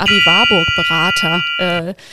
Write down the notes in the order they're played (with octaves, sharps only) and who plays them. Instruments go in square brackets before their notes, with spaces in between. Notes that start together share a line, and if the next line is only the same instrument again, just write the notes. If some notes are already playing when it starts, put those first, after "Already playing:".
[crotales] F6 B6 D7 D#7 F7 F#7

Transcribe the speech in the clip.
Abi Warburg Berater äh,